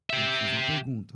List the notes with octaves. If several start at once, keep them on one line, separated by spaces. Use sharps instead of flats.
G4 E5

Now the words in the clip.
Eu te fiz uma pergunta.